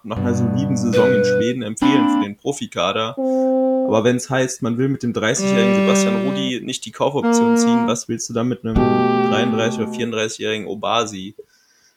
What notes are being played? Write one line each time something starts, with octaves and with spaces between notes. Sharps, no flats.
G2 B2
B4
A#3 C4 D4 B5
C4
G3
A#3
B2 A3 G4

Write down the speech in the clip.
nach einer soliden Saison in Schweden empfehlen für den Profikader. Aber wenn es heißt, man will mit dem 30-jährigen Sebastian Rudi nicht die Kaufoption ziehen, was willst du dann mit einem 33- oder 34-jährigen Obasi?